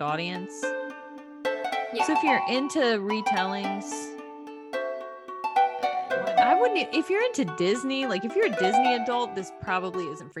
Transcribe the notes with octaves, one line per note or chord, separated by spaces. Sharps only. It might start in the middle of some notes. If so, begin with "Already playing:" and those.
Already playing: A4
D4
A4
D4 C5
D4
D4
A4 C5 E5
F#5
A4 E5 G5
F#4 F#5 A5
A5
F#4 G5 B5
F#4
F#4
A4 B5
G5 B5
A4 F#5 A5
D4 E5 G5
A4
D4
A4
F#4 C5 E5
F#4
F#4
A5
B4 E5 G5
F#4 D5 F#5
B4 C5 E5
E5
D4 D5 F#5
A4
F#4
A4
F#4
F#4
G4
E4
D5
B4 E5
F#5
G5
E4 F#5 A5
G4
E4
A4
F#4